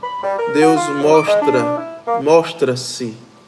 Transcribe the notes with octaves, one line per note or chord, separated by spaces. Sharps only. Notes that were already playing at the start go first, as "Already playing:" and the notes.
B5
G3
A#4
F#4
F4
F#2
D6
G#3
D4
E4
A#3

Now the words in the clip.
Deus mostra, mostra-se